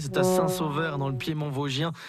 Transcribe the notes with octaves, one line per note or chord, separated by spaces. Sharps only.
F#3